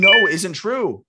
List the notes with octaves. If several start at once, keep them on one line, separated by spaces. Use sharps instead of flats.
D7
F#7
A6